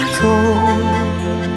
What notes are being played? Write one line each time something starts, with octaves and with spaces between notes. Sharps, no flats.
G6
A5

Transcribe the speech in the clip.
走，